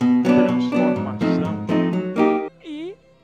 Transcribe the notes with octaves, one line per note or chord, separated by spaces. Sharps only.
B2
F#3 B3 D4
B2
F#3 B3 D4
G#2
F3 A3 C4 D#4
G#2
F3 A3 C4 D#4
F#3
A#3 D#4 G4